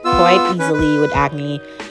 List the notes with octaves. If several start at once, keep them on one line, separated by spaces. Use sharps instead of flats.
B3 F4 E6
C#4 B4
B4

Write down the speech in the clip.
quite easily with acne